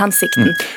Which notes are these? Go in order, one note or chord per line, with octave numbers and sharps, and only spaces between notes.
G#6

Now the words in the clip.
hensikten. Mm.